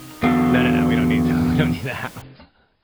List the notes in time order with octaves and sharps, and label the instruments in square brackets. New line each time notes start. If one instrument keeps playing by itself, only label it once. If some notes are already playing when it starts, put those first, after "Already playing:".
[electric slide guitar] E2 D3 F#3 B3 A4 F5